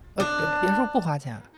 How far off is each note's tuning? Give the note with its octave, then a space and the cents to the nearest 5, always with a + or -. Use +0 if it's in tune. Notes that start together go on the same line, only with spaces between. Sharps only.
D4 +15